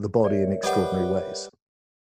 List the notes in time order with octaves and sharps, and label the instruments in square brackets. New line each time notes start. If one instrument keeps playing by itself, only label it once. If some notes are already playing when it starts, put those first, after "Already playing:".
[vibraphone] A#4 C#5 E5 [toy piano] D5
[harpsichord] G3 B4 G5 [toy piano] A4 D#5 F#5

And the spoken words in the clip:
the body in extraordinary ways.